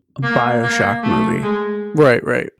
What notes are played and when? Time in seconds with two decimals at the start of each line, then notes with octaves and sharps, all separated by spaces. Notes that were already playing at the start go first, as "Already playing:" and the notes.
0.23 A#3
0.63 A#3
1.03 A3
1.43 G#3